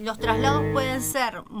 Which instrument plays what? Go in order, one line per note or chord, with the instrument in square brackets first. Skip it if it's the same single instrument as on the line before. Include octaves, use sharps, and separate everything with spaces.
[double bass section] G#1 [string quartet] D#3 [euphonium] A4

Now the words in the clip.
los traslados pueden ser